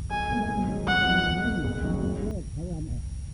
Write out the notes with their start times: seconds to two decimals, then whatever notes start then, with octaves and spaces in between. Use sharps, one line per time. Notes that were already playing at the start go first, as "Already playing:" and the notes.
0.10 B1 G#5
0.30 B2 A#3
0.48 G#2
0.68 D#3 G#3
0.87 F2 F#5
1.06 F3 B3 D#4
1.26 B1
1.45 B2 A#3
1.64 F#1
1.83 F#2 D#3 F#3
2.03 F#1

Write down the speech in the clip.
ไม่นานจะมีใครมาโลกไถวันออก